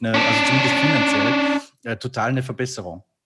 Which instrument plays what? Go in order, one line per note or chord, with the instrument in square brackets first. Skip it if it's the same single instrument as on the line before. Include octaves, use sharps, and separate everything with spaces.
[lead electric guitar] C#4 D4